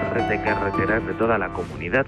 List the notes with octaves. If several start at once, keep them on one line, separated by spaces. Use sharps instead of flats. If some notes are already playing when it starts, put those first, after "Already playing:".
Already playing: G2 E5
E3 F#5
G2 A5
E3 D6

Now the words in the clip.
red de carreteras de toda la comunidad.